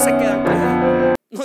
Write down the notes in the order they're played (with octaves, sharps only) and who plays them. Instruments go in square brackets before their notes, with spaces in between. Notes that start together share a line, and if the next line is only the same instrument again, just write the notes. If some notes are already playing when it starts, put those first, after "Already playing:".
Already playing: [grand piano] F#2 D#3 B3 C#4
F2 D3 F3
B3
C4
C4